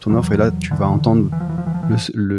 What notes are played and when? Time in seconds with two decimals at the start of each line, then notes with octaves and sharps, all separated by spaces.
0.09 E2 C3 E3 F#3
0.71 D3 E3
1.32 E3
1.40 F3
1.49 E3
1.58 F3
1.66 E3
1.74 F3
1.83 E3
1.91 F3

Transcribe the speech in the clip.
ton offre. Et là, tu vas entendre le,